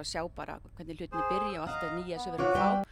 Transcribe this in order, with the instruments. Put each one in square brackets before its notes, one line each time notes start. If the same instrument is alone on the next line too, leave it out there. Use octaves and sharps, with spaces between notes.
[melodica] G#4 C5
E6
[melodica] D#5 F5 A#5 [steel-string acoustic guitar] F#5
[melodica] B3
[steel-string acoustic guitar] F4 B4 C#5 [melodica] F#4 D6
[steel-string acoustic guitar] G3 B4 G5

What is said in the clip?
að sjá bara hvernig hlutinni byrja og allt þetta nýja sem við erum að fá.